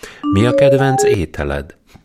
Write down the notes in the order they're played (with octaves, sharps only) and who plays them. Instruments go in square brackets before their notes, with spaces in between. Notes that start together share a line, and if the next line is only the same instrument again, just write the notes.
[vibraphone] D4
C#5
G5
G#4